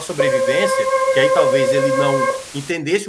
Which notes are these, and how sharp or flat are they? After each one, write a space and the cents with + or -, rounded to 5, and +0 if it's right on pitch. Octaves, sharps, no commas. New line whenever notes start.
C5 +30